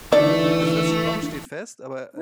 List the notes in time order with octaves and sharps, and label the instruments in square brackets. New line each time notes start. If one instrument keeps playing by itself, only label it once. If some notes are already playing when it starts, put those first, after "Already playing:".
[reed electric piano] D3 D4 D#4 [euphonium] E3 [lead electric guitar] A3 [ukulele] D5